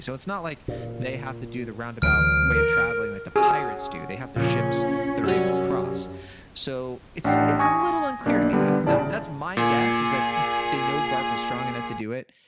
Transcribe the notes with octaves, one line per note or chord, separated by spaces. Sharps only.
A#2
D2 E3 F#3 F6 D7
A#4
C#4 F#4 G#4
A#2 C#3 F3 C#4 F4
F#2 C3 G3 C#4 F#4 E6
A1 D4 F#5 G5 C7
G#5 C#6 D#6 G#6 A#6
B1 A#3 D4
D3 G3 B3
A1 C#3 E4 D5 A5
A#2 G#4